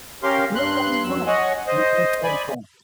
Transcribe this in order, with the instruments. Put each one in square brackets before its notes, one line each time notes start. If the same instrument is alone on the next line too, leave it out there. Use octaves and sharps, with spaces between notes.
[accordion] C#4 G4 A#4 F5 C6
G2 C6 F#6
F2 F#3 E6
C#5 D#5 F#5 G#5
C5 D#5
D5 G#5 B5